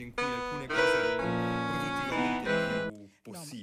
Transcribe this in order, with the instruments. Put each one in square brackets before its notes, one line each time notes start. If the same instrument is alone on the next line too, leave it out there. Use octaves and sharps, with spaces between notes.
[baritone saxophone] B3
[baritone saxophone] D#3 [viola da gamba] E4 A#4 B4
[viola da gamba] A#2 F3 [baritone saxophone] C#4
[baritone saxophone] E3 [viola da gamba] B3 D#4
[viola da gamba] E3 G#3 B4 [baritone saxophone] C4